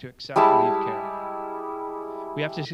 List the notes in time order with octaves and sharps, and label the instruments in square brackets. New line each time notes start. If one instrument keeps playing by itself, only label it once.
[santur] G3 G#3 E4 A5